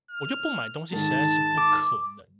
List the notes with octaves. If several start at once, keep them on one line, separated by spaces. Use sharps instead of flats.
F6
G#2 D#3 A5
D6